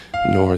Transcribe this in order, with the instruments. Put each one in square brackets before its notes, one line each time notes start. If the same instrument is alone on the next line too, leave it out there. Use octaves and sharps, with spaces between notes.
[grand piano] F5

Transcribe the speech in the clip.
nor